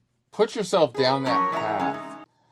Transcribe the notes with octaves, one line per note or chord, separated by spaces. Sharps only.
G#4 B4
F3 F#3 C#4 A#4 C#5
E3 G#3 E5 F#5 A#5
G#3 C#4
D#4